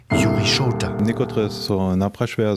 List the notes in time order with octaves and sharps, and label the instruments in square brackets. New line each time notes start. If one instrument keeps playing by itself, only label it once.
[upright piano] D#1 C2 D3 E4 C7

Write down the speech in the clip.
Juri Šota. Nekotre so naprašveja